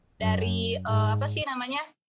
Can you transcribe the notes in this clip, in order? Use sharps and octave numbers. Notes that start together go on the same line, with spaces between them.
F#2
G#2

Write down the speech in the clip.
dari eh, apa sih namanya